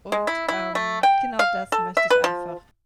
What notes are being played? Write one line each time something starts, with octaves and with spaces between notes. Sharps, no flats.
G#3
E4
E4
A3
G5
F5
A4
E5
B4
F3